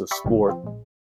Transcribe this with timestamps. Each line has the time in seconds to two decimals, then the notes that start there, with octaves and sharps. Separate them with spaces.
0.11 G4 D5 E5 B5 C#6
0.25 G#1 A2 C3 D#3 F#3 G3
0.48 F3 C4
0.64 A#1 G#3